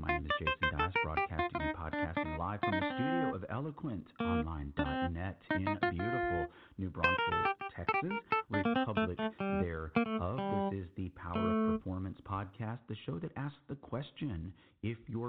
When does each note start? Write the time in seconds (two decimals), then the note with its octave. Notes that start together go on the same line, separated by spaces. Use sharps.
0.09 F4
0.30 D5
0.47 C5
0.63 C5
0.79 A4
0.96 A#4
1.17 G4
1.39 F4
1.55 F4
1.60 D#4
1.93 D4
2.17 D4
2.25 D#4
2.63 F4
2.72 D#4
2.82 D4
2.90 C4
4.20 A#3
4.79 D4
4.86 C4
5.51 D#4
5.67 D#4
5.83 F4
5.99 F4
7.04 C5
7.18 A#4
7.32 A4
7.45 G4
7.61 G4
7.89 A4
7.94 G4
8.11 A#4
8.32 A4
8.54 D4
8.65 A#3
8.76 C4
8.97 A3
9.19 A3
9.40 G3
9.96 A#3
10.06 A3
10.38 G3
11.35 A3